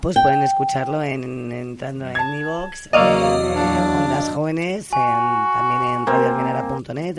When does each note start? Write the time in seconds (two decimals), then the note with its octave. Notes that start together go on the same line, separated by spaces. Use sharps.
0.16 G5
2.15 A5 G#6
2.93 E2 F#3 A#3 D5 D#5 F5 C#6 E6
3.56 D4
4.93 F#4 G#5
6.07 A#3 C4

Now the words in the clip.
pues pueden escucharlo en, entrando en iVoox, en eh, Ondas Jóvenes, en, también en radioalmenara.net,